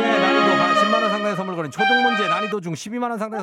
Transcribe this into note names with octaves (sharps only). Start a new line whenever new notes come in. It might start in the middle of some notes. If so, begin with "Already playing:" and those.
Already playing: G#3 C#4 F4
D#5
G5
D#5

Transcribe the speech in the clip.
예, 난이도 하 10만 원 상당의 선물을 거린 초등 문제, 난이도 중 12만 원 상당의